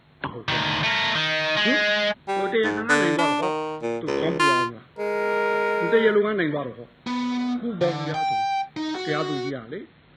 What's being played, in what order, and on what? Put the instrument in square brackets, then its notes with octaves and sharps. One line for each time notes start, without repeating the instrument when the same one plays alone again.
[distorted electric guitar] D2 D#3
A3 A#4
D#3
G#3
[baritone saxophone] G3
G#2
D3
D4
D#3
A#2
C#2
F4
[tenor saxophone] G#3 [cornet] A#4
[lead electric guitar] B3
D3
G5
D#4
F#4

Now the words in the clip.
ဟုတ်ပဲဟင်ဟိုတရားခံကနိုင်သွားတော့ဟောသူခေါင်းပူအောင်လားတရားလုံးကနိုင်သွားတော့ဟောခုပေါင်းများသူတရားသူကြီးရလေ